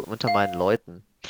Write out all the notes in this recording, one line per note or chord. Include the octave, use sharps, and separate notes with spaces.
F5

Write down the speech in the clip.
unter meinen Leuten.